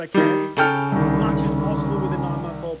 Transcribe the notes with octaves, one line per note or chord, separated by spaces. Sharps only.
D#3 G3
C#3 A4 G5 F6
C2 D#3